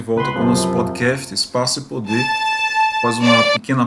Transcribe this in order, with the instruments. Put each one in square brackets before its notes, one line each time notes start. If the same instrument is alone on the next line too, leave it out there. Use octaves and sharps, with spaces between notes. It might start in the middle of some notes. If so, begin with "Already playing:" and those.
[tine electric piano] C#2 B4 B5 C6
F#2 C3 F3
[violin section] A5
D5